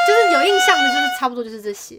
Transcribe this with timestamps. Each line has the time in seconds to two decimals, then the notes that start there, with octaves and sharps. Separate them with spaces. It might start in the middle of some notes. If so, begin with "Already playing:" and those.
Already playing: F5
0.49 F#5